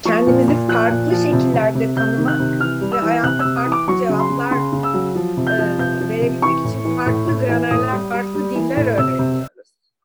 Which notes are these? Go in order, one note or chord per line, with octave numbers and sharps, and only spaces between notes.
F3 C#6
A#2
A#2
F3 F#6
A#2
F3
C3
C3
C3
C3 G6
D#3
F#6
C3
E3 F6
G3
E6
E3
C3 F#6
E6
C3
D#6
E3
D6
F#3 C#6
C#3
C6
C#3
C#3 C6
C#3
E6
F#3
F3
C3
G6
F3
C3 G6
F3
C3
E3 C#6
A2
E3
A2
A2
E3
A2 D#6
G3
G3
G3
E3
A2
C3 E6
C3